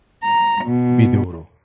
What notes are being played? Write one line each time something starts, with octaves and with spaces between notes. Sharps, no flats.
A#5
B2